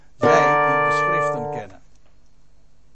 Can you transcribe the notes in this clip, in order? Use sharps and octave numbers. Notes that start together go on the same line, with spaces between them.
D3 A#4 D5